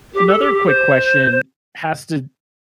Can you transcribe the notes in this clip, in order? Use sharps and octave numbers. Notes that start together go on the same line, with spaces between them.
G4
A4
G4
G4
C5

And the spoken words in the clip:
Another quick question has to